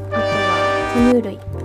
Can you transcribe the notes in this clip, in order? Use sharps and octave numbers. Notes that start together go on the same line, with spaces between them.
B3 D#4 G4 D5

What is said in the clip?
哺乳類。